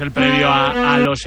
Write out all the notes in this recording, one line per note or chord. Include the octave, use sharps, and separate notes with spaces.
C4
B3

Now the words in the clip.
el previo a, a los